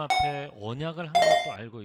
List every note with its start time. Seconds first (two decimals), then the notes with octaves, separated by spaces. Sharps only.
0.10 F#5
1.15 F5
1.22 D#5
1.30 F5